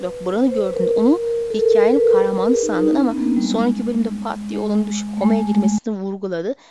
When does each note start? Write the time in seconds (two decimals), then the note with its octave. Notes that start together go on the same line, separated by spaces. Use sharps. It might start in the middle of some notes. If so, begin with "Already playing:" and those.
Already playing: B4
0.49 C5
0.66 B4
0.74 A#4
1.50 A4
1.59 A#4
1.76 A#4
1.84 B4
2.09 B4
2.18 A#4
2.52 G#4
2.63 D#4
2.74 D#4
2.85 D4
2.94 C#4
3.02 C4
3.11 B3
3.19 A#3
3.27 B3
3.36 G3
3.45 G#3
3.87 G#3
4.54 G#3
5.17 A3
5.21 G#3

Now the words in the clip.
olarak Bran'ı gördüğünde onu hikayenin kahramanı sandın ama sonraki bölümde pat diye olanı düşüp komaya girmesini vurguladı.